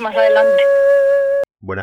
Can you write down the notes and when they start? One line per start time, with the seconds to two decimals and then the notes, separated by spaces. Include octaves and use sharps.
0.14 C#5